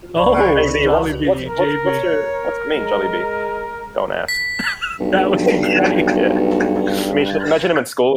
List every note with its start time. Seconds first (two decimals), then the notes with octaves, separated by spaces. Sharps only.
0.18 C#2 D5 B5 C#6
1.49 A#4
1.85 C#5
2.22 A#4
2.74 G#3
4.28 B6
5.00 B1 G2